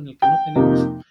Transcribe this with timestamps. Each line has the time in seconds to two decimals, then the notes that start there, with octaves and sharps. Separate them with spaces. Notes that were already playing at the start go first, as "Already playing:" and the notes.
0.22 G5
0.56 F2 C3 F3 A#3 D#4